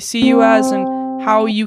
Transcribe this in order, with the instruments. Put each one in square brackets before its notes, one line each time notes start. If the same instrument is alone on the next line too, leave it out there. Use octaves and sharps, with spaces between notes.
[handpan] C4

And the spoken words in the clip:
see you as and how you